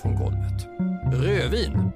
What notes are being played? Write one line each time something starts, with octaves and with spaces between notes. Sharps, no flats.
C2 G2
F#3
D1 C3
C#2
F#2 A2 E3 F#3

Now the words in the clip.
från golvet. Rödvin,